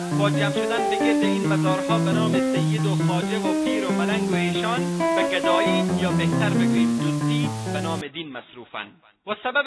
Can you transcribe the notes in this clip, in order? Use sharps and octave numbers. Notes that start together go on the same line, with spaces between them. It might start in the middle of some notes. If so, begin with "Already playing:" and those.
Already playing: F3
D3
C#4
A3
G4
D4
G3
D#3
C#4
E3
B2
C4
D#3
D#3
E3
G3
D#4
C4
G3
F2
F3
F3
F3
E4
C#4
E4
F#3
F2
E3
C3
A#3
A#2
D3
D3
A2
F#3